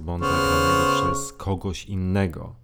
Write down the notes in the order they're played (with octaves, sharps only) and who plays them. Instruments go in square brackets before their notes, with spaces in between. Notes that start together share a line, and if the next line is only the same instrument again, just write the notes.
[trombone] C#3 [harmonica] B3 C5 F6 [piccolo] C#6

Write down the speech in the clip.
Bonda granego przez kogoś innego.